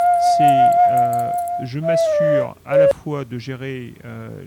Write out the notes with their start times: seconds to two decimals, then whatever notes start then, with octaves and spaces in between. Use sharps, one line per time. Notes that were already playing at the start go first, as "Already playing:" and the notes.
Already playing: F5
1.83 E5
2.06 D#5
2.13 D5
2.71 C#5